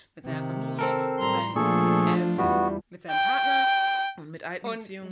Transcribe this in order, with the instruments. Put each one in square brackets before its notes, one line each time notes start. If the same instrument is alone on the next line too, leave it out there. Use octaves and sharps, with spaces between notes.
[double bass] C3 D#3
[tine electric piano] C4 A4 A#4
[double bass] A2 G3 [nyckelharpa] A#5 C6
[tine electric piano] A#2 [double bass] F3 A3 [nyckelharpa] D4 F4 [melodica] G#4 A4 C#6
[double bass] E2 [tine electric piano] G3 E4 [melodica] B3 F#4
[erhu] G5